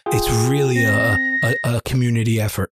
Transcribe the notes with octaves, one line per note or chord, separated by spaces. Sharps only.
F4 G#4 G5
C4 A#6